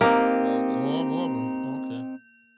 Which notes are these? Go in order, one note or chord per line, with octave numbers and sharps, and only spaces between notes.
A#3 C4 D#4 G4